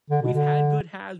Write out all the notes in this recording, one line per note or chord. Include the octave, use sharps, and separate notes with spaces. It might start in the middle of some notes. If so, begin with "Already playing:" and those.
D3
B2
D3